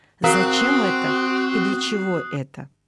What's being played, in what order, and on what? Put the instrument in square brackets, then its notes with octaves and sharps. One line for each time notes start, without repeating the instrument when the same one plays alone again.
[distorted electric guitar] C4 [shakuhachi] F#4 [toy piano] A#4 F5 A#5 [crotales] D#6 F#6 C7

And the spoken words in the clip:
Зачем это и для чего это?